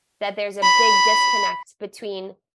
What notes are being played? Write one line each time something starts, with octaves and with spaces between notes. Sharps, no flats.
B5